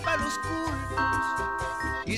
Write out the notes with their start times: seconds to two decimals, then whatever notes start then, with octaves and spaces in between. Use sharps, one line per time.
0.04 C6 D#6 G6 A#6
0.97 A#5 C#6 E6 G6
1.80 A#6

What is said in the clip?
para los cultos y